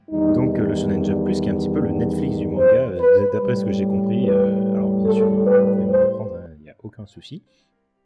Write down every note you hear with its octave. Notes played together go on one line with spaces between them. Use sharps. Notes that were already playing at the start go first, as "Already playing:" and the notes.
E2 D#3 G3 D#4
C5
B4
A2 G3
B4
A4
B4
C5